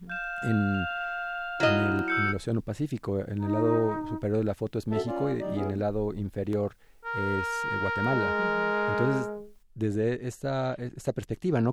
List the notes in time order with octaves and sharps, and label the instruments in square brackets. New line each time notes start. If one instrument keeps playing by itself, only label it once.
[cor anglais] F5 [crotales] G6 E7
[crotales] F7
[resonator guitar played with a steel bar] F#3 D#5 [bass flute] E4 [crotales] F6
[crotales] E6 G6 C#7
[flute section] D#4
[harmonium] F#2 D3 A4 E5 A5
C#4 F4 D5
G3 D#4 D5
B3 C#4 E4 G#4
[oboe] A#4
[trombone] G#3